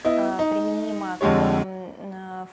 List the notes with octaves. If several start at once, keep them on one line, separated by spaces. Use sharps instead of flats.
B3 E4 D#5
D#4
F2 D3 G#3 G4 C#5